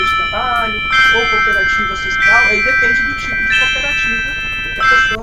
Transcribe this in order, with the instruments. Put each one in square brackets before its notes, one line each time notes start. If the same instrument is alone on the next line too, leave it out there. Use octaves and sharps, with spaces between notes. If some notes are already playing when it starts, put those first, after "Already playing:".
Already playing: [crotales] E6 A6 D7 G7
E6 G6 C7 G7
G6 B6 D7
A6 E7 G7
E6 G6 C7